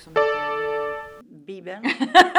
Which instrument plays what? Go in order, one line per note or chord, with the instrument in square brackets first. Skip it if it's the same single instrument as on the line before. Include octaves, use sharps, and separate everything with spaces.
[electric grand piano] A4 D5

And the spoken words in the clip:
som heter eh, Bibeln?